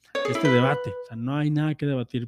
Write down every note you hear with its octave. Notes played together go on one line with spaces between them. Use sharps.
C#5
G#4
E4
B4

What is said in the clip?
este debate. O sea, no hay nada que debatir.